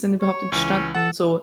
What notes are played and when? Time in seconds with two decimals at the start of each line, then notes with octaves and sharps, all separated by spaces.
0.21 C#5
0.52 C#2 E3 C#4
0.95 A4 F#5